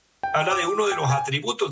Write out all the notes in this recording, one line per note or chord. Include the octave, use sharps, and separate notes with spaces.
G5
D6
G5
G#5